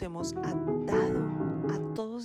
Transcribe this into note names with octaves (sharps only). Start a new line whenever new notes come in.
E1 E4
F#4
D#3
E4
B2 G#4
B1 A4
D#3
A1
D#3 G#4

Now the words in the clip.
hemos atado a todos